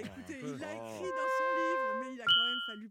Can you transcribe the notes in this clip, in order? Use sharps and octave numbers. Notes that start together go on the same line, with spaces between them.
C5
F6 F#7 G7